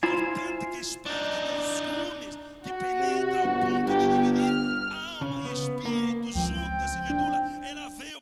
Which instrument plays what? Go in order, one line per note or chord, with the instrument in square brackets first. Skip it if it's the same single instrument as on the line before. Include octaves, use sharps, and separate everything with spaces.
[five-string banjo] E4 F4 A#5 [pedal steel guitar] C5 G#5
[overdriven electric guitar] D4 D#4
[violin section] F#4
[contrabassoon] C3
G1
[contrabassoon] G1 [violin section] G4
[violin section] F6
[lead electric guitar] C#3
B3
A#3
[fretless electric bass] C#2 F3 [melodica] C4 [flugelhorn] G5
[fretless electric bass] D4